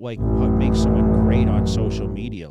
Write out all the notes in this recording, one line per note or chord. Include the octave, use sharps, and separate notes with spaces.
A1 F#2